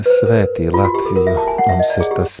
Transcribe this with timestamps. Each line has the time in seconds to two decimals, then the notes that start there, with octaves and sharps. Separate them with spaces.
0.06 B4
0.10 C5
0.26 A#4
0.74 F4
0.84 F#4
0.95 G4
1.06 A4
1.16 A#4
1.27 E5
1.37 A5
1.48 G#5
1.58 F#5
1.69 E5
1.79 D#5
1.90 D5
2.00 G#4
2.11 G4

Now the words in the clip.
svētī Latviju, mums ir tas